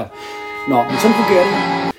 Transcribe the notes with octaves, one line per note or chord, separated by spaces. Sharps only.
D#4 G#4
G3 F#4 G#5 B5
F3 C#4 G4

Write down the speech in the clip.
Og, nå, men sådan fungerer det jo.